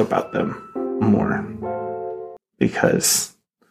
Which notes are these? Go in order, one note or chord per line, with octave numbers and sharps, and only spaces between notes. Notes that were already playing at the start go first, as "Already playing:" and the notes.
E6
C4 F4 G4
E2 A2 G#3 A3
F#4 A4 C5 F5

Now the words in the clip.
about them more. Because